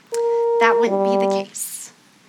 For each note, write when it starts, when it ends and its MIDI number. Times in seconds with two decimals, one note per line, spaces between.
0.13 0.85 70
0.87 1.39 55